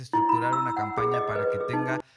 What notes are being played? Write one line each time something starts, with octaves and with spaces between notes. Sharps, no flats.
E4
B5
E6
F#5
G#4
D#5
B4
G#4
D#4